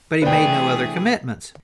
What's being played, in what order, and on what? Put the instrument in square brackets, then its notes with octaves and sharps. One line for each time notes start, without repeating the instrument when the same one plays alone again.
[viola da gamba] C3 A3 G#4 [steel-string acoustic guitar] E3 D4 [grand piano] B4 G5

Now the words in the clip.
but he made no other commitments.